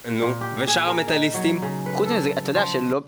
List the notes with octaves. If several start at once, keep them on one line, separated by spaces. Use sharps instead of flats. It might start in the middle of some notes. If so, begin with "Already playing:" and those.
A#2
G4
G#4
A#4
D#4
F#3
C#3
B4
A4
F3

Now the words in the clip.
נו, ושאר המטאליסטים? חוץ מזה, אתה יודע שלא-